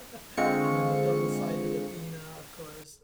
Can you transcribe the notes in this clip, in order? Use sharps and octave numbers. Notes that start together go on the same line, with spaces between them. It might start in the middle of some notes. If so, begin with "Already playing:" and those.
D3 G#3 C4 F4 C#6 C#7